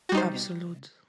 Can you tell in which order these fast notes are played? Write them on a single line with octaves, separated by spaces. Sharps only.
F#4 G3 D#4 C5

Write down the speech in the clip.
Absolut.